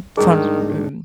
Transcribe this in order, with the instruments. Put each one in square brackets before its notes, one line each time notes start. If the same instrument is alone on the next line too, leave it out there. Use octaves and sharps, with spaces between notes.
[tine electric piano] G#2 G3 D4 [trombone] D#3 [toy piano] G#4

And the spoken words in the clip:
enfin,